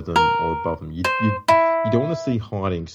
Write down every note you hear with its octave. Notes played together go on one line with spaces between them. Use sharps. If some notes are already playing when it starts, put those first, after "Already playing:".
A#4
C5
E4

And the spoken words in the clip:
them or above them. You, you you don't want to see hidings